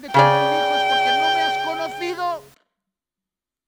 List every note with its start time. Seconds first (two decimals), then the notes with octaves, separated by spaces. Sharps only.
0.14 C#3 G#4 D5 G5